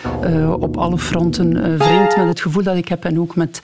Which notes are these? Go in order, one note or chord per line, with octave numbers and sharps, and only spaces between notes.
A#1 D#2 B2
G#4 F5 A5 A#5